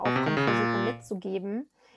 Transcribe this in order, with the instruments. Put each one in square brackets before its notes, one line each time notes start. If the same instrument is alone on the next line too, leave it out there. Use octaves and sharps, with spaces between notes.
[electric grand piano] B2
C3
D#3
C#3
A#2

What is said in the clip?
aufkommt, versuche mitzugeben.